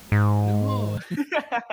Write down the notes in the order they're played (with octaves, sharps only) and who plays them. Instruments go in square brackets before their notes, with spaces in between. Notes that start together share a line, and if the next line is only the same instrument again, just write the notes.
[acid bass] G#2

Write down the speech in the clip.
no.